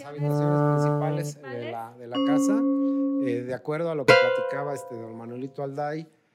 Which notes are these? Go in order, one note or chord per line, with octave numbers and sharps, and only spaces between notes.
D3
C#4 C5
B4 C5 F5